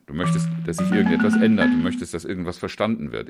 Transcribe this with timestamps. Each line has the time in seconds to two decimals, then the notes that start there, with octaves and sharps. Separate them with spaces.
0.24 E3
0.79 F#3
0.92 A3
1.06 B3
1.20 A3
1.33 A3
1.62 B3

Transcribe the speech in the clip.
Du möchtest, dass sich irgendetwas ändert. Du möchtest, dass irgendwas verstanden wird.